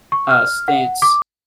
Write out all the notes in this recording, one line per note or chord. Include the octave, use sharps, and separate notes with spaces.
C#6
F6
F#5
D6